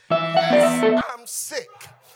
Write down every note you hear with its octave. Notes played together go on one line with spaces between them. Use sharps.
E3 E5
F#5
B3 D5
E5
A4